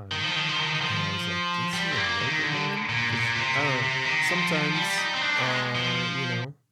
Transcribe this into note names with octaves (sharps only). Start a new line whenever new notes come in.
D#3
F3
D#3
F3
D#3
D#3
F3
G3
C4
A#3
D#3
D3
A#2
A#2
C3
C3
C3
D#3
F3
F3
G3
D#4
C4
D4
G#3
F3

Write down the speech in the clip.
time and i was like this is a local band because i don't know sometimes uh you know